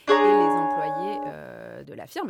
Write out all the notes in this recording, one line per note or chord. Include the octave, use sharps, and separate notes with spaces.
D4 G#4 C#5 A#5